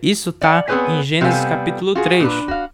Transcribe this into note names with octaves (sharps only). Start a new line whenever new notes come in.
D5 F#5
B3 C4 G#4 B4 C#5 G#5
C3 G3 B3 A4 F5 G#5
F4 F#4 G#4
A#2 D4 B4
F#4 F5